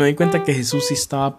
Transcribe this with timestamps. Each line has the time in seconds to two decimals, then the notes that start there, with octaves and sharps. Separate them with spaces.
0.21 G4
0.72 B4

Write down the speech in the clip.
doy cuenta que Jesús sí estaba